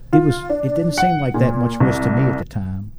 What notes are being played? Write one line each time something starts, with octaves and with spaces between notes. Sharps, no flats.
F4
D4
F#5
A#2
C2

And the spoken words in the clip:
It was. It didn't seem like that much risk to me at the time.